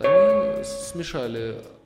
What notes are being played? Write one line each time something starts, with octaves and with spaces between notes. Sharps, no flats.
C#5